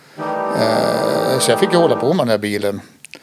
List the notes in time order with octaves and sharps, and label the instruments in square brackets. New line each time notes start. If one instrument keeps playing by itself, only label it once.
[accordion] D#3 E3 G3 A3 D#4 G4